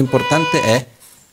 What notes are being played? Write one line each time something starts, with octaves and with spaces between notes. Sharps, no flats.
B4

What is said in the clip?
importante è